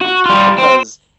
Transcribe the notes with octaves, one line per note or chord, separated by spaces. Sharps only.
F#4
G3 F4
C4